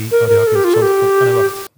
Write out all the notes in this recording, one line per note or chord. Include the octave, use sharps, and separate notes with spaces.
A#4
A#4
A4
G4
F4
A4
G4